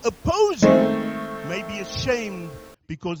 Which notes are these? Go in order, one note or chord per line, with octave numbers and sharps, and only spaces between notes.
D#3 G#3 A3 C4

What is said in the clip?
oppose you may be ashamed because